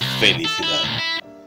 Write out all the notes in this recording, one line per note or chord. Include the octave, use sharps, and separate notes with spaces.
C2
A4
E4
D2 A#2
E4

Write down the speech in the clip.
felicidad.